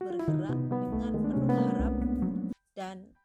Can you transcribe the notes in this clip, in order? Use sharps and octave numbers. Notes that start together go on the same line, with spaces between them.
F#4
F4
E4
D#3 D#4
C3 B3
G3 B3
C2 A3
D#3 G#3
D4
C3 C#4
C4
B3
G3 A#3
C2
B3
F#3